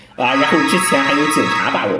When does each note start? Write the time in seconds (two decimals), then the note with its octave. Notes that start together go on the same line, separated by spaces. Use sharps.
0.16 A#5 C#6 D#6 E6 G#6 B6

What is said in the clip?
啊，然后之前还有警察罢工。